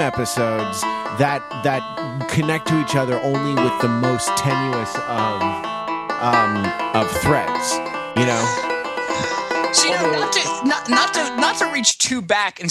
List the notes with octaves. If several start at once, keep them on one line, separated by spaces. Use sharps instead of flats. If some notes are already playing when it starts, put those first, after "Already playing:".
Already playing: F4
D4
D4
A3
A3 E4
D4
D4
A3
A3
E4
E4
A3
A3 F4
E4
E4
A3
G3 E4
D4
D4 F4
G3
G3 F4
D4
D4
G3
E3
A3
E3
D4
E3 G4
A3
F4
E3
A4
D4
C5
E3 B4
B3
C5
E3
C5
D4
E3 B4
C5
B3 B4
C5
E3
B4
D4 C5
B4
E3 C5
B4
G3
C5
E3 B4
C5
D4 B4
C5
E3 B4
G3
E3
D4
E3 G4
B3
E3
E4